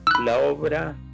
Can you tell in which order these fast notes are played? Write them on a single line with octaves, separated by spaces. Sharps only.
E6 F#6 B5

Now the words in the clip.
la obra